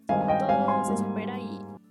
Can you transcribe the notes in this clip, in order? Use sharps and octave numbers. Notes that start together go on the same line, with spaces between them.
G2 D#3 G#3 C4 F5 G#5
G#5
D#5 G5
G#2 G3 C4 F5 G#5
G#5 C6
G#2 G3 A#3